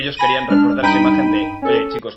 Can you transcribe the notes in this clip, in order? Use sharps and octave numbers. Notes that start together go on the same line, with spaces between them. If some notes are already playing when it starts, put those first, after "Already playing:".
G#5 B5 A#6 D#7
G#3 D4 F6
G2 D#4 G5 B5 B6 D#7
C#4 A4